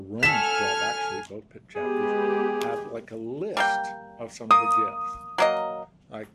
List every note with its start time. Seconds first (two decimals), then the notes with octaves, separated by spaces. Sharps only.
0.23 F#4 A4 G#5 F6 B6 E7
1.76 G#3 B3 G4 G#4
3.57 G3 A#3 G5
4.51 A#3 D#6
5.38 F#3 A#3 D#5